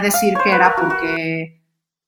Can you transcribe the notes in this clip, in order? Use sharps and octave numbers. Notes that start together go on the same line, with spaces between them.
F5
C5 C#5
B4
A#4
F#4
F#4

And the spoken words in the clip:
decir que era porque